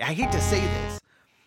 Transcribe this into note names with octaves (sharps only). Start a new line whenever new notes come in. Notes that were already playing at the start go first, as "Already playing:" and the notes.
E1 F2 G#3 G5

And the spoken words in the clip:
I hate to say this